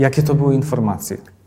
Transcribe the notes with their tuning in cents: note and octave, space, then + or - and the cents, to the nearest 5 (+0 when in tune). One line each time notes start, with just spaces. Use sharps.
D#3 -40